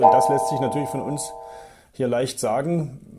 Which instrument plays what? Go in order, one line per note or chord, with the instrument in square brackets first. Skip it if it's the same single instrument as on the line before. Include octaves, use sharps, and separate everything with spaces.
[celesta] A#4 D#5 E5 G5 A5 B5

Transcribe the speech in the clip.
Und das lässt sich natürlich von uns hier leicht sagen.